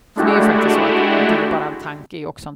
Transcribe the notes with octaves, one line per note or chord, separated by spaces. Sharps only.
G#3 A3 D4 E4 F#4 G4